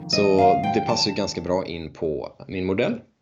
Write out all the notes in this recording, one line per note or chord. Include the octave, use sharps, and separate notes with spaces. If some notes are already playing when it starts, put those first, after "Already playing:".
Already playing: F2 D#3
D#5
F5
G5
A5